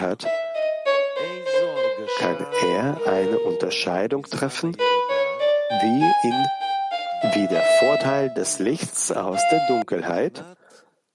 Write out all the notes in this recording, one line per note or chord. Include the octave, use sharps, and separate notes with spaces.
E5
D#5
C#5
C5
C5
C5
B4
B4
A#4
B4
C#5
D5
G5
G#5
G5
G5
F5
E5
E5
F5